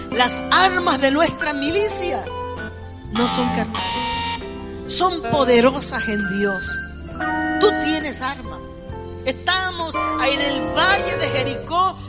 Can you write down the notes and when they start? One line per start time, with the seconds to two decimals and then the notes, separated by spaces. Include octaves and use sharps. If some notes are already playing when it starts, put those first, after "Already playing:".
0.12 C4 D5 F#5
1.41 E5 F#6
1.90 G4 C5 G5
2.27 B4 B5
2.57 E3 G#3 A3 F#6
3.16 F2
3.75 F2 A#4
5.23 A#3
5.92 G6
7.20 D#4 F#5 A#6
9.94 D#4 A#4 D5 D#5 F5 C6
10.36 D#3 F3 C#4 D#5 E5 B5
10.87 C#2 B4 C#5 D#5 F5
11.10 D#2 A#2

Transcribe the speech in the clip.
las armas de nuestra milicia no son carnales son poderosas en Dios. Tú tienes armas. Estamos en el valle de Jericó